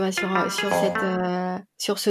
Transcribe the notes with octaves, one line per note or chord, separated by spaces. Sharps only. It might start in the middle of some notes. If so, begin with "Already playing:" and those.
F4
G3
G#4
F2
A3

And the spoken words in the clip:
vois, sur, ce